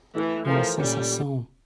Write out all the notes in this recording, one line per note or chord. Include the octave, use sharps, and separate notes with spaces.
E3 A3 E4 A4
E3 F3 A3 E4 A#4
A#2 G3 A3 C#4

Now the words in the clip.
uma sensação,